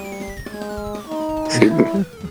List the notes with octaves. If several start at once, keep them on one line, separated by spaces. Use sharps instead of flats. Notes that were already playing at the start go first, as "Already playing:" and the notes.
Already playing: G3
G#3
D#4
E4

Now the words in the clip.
Sí,